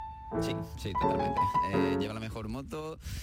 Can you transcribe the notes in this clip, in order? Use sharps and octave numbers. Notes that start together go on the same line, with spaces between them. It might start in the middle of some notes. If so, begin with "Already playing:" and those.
Already playing: A5
A2 E3 A3
B5
C#3 F#3 A3 C#4 A5
G#5
B5
B5
C#3 F#3 A3 C#4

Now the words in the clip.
Sí, sí, totalmente. Eh, lleva la mejor moto,